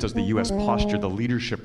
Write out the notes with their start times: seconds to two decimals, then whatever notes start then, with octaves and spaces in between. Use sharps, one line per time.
0.14 A#3
0.36 A#3
0.49 G3
0.58 G#3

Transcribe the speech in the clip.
does the U.S. posture, the leadership